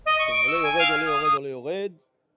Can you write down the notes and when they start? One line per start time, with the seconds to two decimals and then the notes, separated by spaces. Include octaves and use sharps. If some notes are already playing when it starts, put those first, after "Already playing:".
0.06 D#5
0.19 C#6
0.31 D7
0.47 E6
0.63 G#5
0.79 F5
0.93 G#6
1.05 D#6
1.22 D#6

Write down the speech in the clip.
כן, עולה יורד, עולה יורד, עולה יורד,